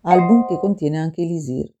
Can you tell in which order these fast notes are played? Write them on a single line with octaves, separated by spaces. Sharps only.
F#5 D#5 C5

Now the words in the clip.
album che contiene anche Elisir.